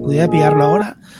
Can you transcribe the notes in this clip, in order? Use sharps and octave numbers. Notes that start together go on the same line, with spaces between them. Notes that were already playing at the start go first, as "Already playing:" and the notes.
Already playing: A#1 A#2 G#3
G#4